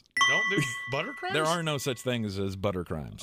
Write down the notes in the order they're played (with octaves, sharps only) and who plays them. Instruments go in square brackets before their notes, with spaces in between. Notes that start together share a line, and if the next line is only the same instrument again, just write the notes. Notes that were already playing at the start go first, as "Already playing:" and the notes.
[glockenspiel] C#6 B6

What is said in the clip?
things. Don't do butter crimes? There are no such things as butter crimes.